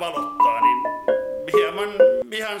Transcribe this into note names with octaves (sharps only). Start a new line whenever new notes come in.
D4 D6
B5
D4 B5
D#5
C5 D5
G#4
C5